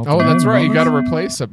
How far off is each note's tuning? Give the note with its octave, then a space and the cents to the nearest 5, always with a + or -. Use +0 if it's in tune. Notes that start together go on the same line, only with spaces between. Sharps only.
B3 +5
B3 +15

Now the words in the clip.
Ultimatum? Oh, that's and right. all You this? got to replace them.